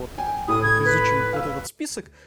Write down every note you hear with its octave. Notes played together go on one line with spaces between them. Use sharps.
G5 G#5
A2 E4 D#6
G#6
B4
F5 E6